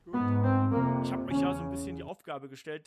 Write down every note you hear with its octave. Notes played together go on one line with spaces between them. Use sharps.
G#2 B3
C4
F2 C3 A#3
E2 C#3 C#4